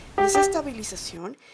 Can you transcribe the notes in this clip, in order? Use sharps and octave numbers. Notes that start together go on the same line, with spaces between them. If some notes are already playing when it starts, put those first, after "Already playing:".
G4
G4